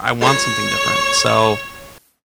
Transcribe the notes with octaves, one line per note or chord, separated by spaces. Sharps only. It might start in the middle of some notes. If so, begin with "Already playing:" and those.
C#5 C#6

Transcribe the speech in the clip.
I want something different. So,